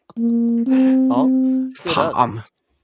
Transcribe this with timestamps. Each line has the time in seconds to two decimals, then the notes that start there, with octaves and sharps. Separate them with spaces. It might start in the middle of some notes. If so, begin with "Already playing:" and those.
0.18 A#3
0.66 C4
1.16 C4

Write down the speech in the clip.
Ja. Fan.